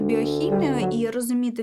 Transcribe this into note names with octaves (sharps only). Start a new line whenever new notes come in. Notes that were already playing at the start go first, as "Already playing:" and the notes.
Already playing: D2 D3
G3
F#3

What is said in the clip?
біохімію і розуміти